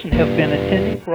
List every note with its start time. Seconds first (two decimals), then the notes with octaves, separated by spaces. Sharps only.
0.12 E2 G2 B2 F3 A#3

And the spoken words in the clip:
and have been attending for